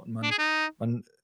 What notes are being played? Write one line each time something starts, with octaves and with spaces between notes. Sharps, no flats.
D4
G#4
D#4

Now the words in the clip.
Und man, man